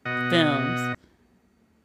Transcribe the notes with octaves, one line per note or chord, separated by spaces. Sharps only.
B2 D#5 F#5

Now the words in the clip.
films.